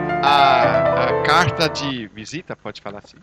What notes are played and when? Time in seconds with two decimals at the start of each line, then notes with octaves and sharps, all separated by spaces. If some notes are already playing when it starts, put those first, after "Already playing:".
Already playing: D2 D3 F3
0.09 F5
0.26 G#5
0.38 F5
0.50 E5
0.62 E2 C3 E3 D5
0.74 E5
0.85 D5
0.92 B4
0.97 C5
1.09 A4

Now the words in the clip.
a, a carta de visita, pode falar assim?